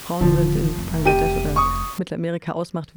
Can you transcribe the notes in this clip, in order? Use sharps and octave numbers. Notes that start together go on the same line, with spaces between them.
D#1 D3 F3
F1
G4 D#7
C#6 D#6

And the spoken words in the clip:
Frauen sind, in Bangladesch oder Mittelamerika ausmacht.